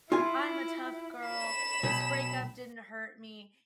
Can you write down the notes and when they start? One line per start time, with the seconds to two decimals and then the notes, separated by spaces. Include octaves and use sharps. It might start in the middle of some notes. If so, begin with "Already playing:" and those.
0.12 E4 F4 G#5
1.24 B5 E7
1.83 B1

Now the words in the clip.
I'm a tough girl. This breakup didn't hurt me.